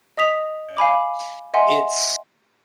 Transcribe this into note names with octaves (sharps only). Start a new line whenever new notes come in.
D#5 D#6 B6 F7
F5 G#5 B5 D6
D#5 E5 F#5 G#5 C6